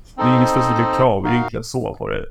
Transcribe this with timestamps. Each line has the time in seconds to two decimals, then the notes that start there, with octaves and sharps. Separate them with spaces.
0.17 C4 D#4 A4 C5 D#5
1.23 D#4 F#4 A#4 F5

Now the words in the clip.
det är inget specifika krav egentligen så på det.